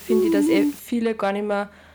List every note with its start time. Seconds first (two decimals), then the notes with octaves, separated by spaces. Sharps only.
0.09 F#4
0.25 E4
0.35 D4
0.46 E4
0.57 D4